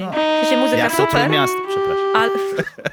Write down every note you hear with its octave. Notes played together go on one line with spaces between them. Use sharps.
D#4
E4
F#4
G4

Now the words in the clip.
No. W sensie muzyka Jak to super, Trójmiasto, przepraszam. ale